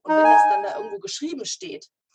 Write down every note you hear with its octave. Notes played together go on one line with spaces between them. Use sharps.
D#4
G#5